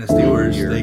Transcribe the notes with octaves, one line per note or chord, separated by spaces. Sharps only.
D2 D3 F3 A3 E5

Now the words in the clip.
the Steelers, they